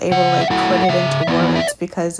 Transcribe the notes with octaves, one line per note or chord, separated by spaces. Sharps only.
C#3 F#5
E5
F#3 A3 E4 F#5
C#3 E5
E3 B3 E4 D5
E5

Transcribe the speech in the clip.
able to like put it into words because